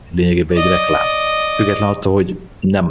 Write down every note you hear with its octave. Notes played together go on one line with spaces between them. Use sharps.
D5 D#5